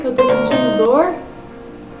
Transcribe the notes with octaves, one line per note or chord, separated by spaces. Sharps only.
C5
D2 A#4
C3 D#4